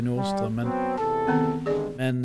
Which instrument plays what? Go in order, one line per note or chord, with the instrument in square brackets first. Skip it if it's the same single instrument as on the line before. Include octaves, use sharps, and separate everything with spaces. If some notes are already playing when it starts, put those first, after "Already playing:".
[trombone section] G3
F#3 B3 C4
[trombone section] E2 C3 A4 [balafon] A5
[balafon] D#3 B3 C4
[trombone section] G2 D3 G#3 [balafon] G#4 D5